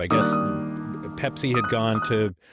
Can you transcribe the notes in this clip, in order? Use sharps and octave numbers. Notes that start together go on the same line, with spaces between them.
D#3 G3 A#3 D4 D#6
F#6
D#6
D#6
F#6
D#6
F#6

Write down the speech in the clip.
I guess Pepsi had gone to